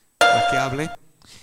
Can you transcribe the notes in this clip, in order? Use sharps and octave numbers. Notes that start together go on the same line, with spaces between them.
F5